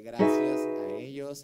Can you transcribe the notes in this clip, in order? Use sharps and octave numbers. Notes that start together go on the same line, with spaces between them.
D#4 F#4 G#4 B4 D#5 E5